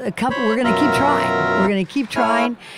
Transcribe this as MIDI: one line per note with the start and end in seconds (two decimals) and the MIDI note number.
0.30 0.54 72
0.30 0.54 73
0.30 0.54 83
0.64 1.66 42
0.64 1.66 47
0.64 1.66 65
0.64 1.66 70
0.64 1.66 76
0.64 1.66 82
2.16 2.45 57
2.16 2.45 64
2.16 2.45 73
2.16 2.45 80
2.16 2.45 89